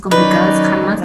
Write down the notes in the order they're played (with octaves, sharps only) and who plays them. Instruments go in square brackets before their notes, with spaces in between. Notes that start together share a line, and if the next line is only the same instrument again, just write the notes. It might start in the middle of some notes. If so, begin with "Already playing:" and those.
[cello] D#3 F#3 [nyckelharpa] C#4 D5 [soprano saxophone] D#4 [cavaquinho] B4